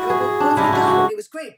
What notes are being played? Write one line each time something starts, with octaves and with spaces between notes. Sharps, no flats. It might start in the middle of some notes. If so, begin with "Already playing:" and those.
Already playing: G#3 E4 F#4
G#4
D4
C#3 G#3 D4 E4
F#4
F#4